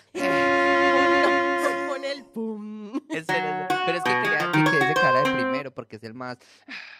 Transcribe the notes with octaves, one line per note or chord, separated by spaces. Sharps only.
C#4 F4
F#3
F#4
B2
G#3
F3
D#3
C#5
F#4
C5
C4